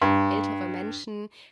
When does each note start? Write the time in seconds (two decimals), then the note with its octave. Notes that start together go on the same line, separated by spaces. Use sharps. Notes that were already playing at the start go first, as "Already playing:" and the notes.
0.02 G2